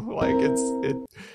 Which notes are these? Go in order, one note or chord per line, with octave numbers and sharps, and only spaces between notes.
C4 E4 A#4